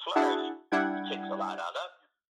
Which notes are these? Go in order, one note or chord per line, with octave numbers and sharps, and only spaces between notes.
D4 E4 F#4 G#4 F#5 A5
G3 D4 E4 F#5 G5 G#6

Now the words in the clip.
flourish, it takes a lot out of you.